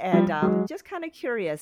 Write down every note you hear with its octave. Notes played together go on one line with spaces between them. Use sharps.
F3 G3
F#3 G#3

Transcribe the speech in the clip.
And um, just kind of curious.